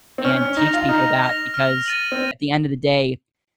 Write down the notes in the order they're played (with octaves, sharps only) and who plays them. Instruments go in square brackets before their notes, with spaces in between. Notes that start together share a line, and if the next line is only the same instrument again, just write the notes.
[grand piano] C4
[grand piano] C#4 [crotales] F6
[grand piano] C#4
[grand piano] D#4 [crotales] A#6 F7
[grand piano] F4
[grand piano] D#4 [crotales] F6
[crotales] A#6 F7
F6
A6 D#7 F#7
[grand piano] C4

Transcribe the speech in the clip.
and teach people that because at the end of the day,